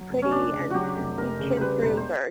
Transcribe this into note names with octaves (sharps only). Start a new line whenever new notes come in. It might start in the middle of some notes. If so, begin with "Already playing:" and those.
Already playing: F#3
F1
C#4
F1 D4
C#3
F#3 F#4 G4
F1
F1 A#4
C#3
G3 B4 C5
E1 C5
C5